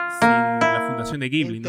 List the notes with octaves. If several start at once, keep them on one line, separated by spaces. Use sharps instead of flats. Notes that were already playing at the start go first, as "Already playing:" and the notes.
Already playing: F4
A#3
E4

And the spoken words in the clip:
sin la fundación de Ghibli, en ¿no?